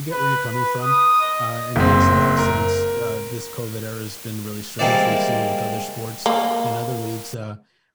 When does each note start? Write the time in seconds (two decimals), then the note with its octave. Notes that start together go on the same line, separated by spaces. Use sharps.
0.11 B4
0.52 B4
0.82 D#6
1.21 D#5
1.76 F#1 C4
2.38 A#4
4.79 G3 G#3 A#3 C4 E4 D5
6.26 A#3